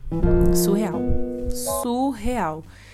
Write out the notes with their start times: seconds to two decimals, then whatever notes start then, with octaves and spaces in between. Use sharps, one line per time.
0.12 E3
0.22 F3 F4 A#4 D#5
0.94 B3
1.66 C#5 E5 G#5 C6